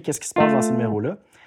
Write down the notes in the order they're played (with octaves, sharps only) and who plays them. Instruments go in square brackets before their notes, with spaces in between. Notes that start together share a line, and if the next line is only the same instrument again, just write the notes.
[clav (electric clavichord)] A3 F4